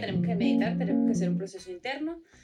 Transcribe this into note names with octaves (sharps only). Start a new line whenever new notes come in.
F3
A#3 C#4
F3
A#3 C#4
F3